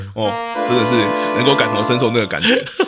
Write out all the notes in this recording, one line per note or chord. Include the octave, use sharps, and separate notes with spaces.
A#3
A3 D4 F4 B4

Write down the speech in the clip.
哦，真的是能够感同身受那个感觉，